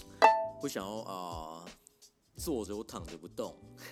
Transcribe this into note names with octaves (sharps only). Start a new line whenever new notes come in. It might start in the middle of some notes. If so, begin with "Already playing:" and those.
E5 A5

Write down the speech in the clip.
会想要啊坐着我躺着不动，